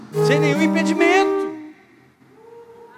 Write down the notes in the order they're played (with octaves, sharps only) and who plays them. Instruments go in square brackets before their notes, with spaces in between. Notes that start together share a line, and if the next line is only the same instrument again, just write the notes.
[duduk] D#3 [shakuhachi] G#4
[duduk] G3 [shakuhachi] D#4
[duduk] G4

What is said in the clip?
sem nenhum impedimento.